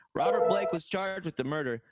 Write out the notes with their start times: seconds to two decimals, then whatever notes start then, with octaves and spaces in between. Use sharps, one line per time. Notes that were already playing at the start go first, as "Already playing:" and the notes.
0.19 F5
0.26 B4
0.32 A#4
0.38 A4
0.44 E5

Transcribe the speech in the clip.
Robert Blake was charged with the murder.